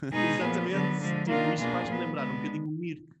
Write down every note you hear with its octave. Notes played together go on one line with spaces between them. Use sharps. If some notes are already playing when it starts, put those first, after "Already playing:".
B2 G#3 D#4 G#4
A#2 F3 B3
D3 F#3 B3
D3 F3 G#3
D#3 A#3 D4 F4
B2 A#3 D4 F4 G#4
A#2 F3 B3
D3 G#3 B3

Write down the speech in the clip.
Exatamente. Tipo, isto faz-me lembrar um bocadinho o Mirk.